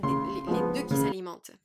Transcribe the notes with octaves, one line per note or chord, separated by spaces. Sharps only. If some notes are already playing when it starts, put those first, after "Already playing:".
C#3 C6
F3 G#3 B3
C#3